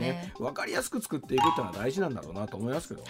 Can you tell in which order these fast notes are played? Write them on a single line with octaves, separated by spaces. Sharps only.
G#5 A#5 C#6 B5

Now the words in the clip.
ね。分かりやすく作っていくっていうのは大事なんだろうなと思いますけどね。